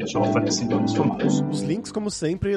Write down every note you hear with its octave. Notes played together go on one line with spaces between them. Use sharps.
A2 G3 D4 E5 G5
A2 G3 D4
D3 G3 B3 D4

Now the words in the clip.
a gente oferece vários formatos. Os links, como sempre,